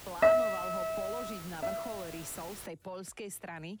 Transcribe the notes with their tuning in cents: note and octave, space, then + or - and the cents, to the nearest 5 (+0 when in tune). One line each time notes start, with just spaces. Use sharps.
E5 -30
E5 +15